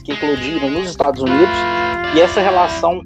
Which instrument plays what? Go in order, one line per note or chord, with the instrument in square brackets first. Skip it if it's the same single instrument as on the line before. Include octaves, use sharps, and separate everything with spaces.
[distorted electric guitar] G#3
[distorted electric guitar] A3 B4 [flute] F4
[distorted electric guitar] E4 D5